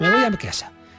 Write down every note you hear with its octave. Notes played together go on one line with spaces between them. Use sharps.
G#4
A4